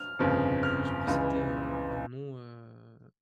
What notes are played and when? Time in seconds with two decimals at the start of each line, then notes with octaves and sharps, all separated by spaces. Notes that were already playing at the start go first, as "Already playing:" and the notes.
Already playing: F6
0.19 G1 F2 C#3 F3
0.63 F6
1.07 C#2 C#3 E3